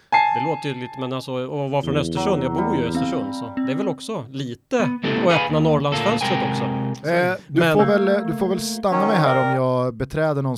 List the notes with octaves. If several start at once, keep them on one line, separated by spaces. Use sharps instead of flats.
G#5 A5 C7
E2 G7
F#3
G3
C4 F5
C4
B3
G#3 A#3 C4 E4 G4 A4
G#4 B4 F5 G#5 B5
D#2
D2 A#2 A#3 A4
C3 F#3 G#3 A#4 G5 G#5
A3 A#3
D#3 F#3 C#4
A#4 D5 G5